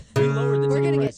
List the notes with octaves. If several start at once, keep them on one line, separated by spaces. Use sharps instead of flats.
C#3